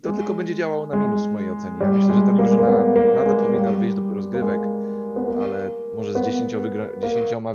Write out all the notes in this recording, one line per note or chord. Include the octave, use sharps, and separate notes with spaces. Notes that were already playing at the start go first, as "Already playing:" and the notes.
G#3
G#3
G3
G#3
A#3
G#3
A#3
B3
A#3
G#3
G3
A#3
G#3
B3
A#3
B3
A#3